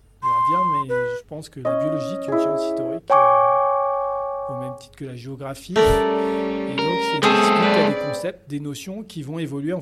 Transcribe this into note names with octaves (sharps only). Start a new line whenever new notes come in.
C6
B4
C#4 D#5
E4 G#4
C#5 G5 G#5 C#6 D6
G3 A3 C#4 A#4 D5
A#4
G#3 B3 C4 G#4 A4 C#5
B4 D5